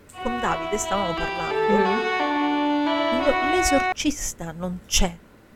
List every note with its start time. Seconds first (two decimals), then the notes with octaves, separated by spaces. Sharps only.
0.16 F#4
0.49 E4
0.83 E4
1.17 G4
1.51 A4
1.85 F#4
2.19 D4
2.87 E4
3.22 F#4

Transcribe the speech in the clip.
con Davide stavamo parlando, Mhm. no- l'esorcista non c'è